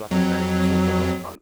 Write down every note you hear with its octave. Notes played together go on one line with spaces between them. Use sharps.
F2 F#3